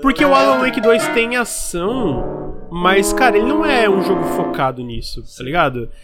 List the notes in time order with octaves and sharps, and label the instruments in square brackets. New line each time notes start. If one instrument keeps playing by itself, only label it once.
[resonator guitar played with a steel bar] F#3 F#4
E5 G#5
A#3 G#5
E5
F#3 D#4 F4
[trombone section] G#2 B2 D3 F#3
G#3 E4
E2 A2 C4 D4 E4 F4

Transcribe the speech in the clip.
Porque o Alan Wake 30. 2 tem ação, mas, cara, ele não é um jogo focado nisso, tá ligado?